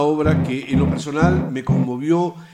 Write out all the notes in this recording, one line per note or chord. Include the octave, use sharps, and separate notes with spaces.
F#2 C#3 E3 C4
E2 D#3 F#3 C4
E2 D#3 F#3 C4
C#3 F#3 C4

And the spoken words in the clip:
obra que en lo personal me conmovió